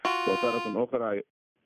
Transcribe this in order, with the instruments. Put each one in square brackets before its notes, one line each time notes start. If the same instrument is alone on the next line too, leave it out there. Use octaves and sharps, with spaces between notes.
[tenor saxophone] F4 [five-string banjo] F#4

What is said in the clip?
وتارة أخرى